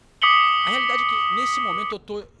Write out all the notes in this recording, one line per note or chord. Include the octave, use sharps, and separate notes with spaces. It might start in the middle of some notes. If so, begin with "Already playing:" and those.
D6 D#6 B6 C#7 F#7 G7